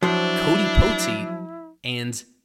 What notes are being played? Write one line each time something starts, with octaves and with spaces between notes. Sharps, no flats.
F3 F#3 D4 E4 C5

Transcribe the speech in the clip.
Cody Poteet and